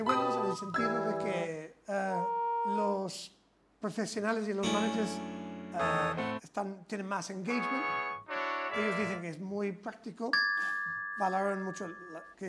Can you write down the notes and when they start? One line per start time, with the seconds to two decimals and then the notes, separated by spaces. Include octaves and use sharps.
0.06 B2 G4 A5 B5 D#6
0.74 E3 G3 E6 G#6
2.07 A#4
4.63 F#2 A3 C#4 D4 E4 G#5
5.79 F1 E2 A4 C#5 D#6
6.17 A2 A3 C4 F#5
7.48 B3 E4 G#4 C#5 C#6
8.29 D4 E4 F#4 C#5
8.70 G#3 A#3 F4 D5 E5
10.33 D6 G#6 A6